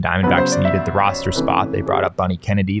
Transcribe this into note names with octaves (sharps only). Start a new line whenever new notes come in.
C#3 F#3 B3 B4
C5
D5
E5
C#5
C3 E3 A3 C#4 B4
G#4
G4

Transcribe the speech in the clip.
Diamondbacks needed the roster spot. They brought up Buddy Kennedy.